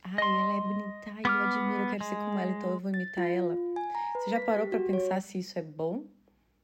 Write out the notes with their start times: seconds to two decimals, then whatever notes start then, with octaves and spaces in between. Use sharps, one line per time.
0.18 D#5 C6
1.25 B3 D6 F6
2.01 G#3
2.94 A6
3.18 F4
3.76 G#5
3.95 A#5
4.15 B4
4.36 B6
4.57 G4
4.72 F#4
4.93 C#5